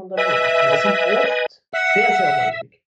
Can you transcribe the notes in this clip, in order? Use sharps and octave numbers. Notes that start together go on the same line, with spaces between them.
B4 D#5 E5 G#5
E5 F#5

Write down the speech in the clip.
Unternehmen? Und das sind oft sehr, sehr häufig